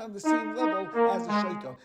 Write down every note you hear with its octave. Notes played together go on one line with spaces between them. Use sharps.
D#4
D#4
A#3
G#3